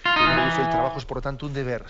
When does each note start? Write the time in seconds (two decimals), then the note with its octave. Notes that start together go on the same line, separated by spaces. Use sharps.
0.06 F4
0.16 D#4
0.27 E3
0.38 E3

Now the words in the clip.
primero dice el trabajo es por lo tanto un deber.